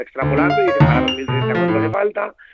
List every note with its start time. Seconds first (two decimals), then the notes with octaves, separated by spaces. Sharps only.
0.22 D2
0.37 D3
0.50 F5
0.68 C#5
0.80 D#2
0.95 C4
1.08 F7
1.28 B2
1.41 A3
1.55 F3
1.68 A2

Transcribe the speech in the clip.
extrapolando y dicen para 2030 cuánto hace falta